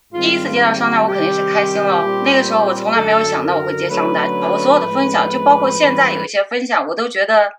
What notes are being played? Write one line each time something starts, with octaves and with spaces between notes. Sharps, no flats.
G#2 D#3 G3 C4 F4
F4
F#4
C3 D#3 G3 C4 G4
A#2 G3 C4
F#2 D3 F#3 A4
A#4
D3 F#3 A3 C#4 B4
A2 F3 G#3
G#2 E3 G3 C4